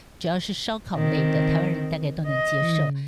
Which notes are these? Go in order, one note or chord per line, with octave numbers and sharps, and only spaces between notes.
D#3 C4
D#5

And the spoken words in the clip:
只要是烧烤类的，台湾人大概都能接受。